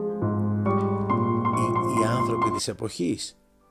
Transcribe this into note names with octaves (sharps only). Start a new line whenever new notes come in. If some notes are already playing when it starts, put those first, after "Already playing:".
Already playing: F3 G#3
G#2
G3 C#6
A#2 C6
C6
A#1 C#6
C6
A#1 C6
C6
C6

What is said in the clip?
Οι, οι άνθρωποι της εποχής.